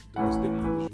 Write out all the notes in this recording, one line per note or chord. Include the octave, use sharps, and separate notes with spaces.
A1 A2 E3 F#5
E3